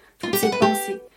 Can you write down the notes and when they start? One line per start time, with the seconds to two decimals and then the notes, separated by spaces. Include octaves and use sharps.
0.23 F4
0.33 G4
0.43 F#5
0.52 B4
0.62 G4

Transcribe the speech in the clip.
toutes ces pensées,